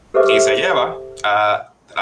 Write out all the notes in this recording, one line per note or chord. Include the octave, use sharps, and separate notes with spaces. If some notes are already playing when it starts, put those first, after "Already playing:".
G4 A4 B4 C5 E5 D6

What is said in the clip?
Y se lleva a,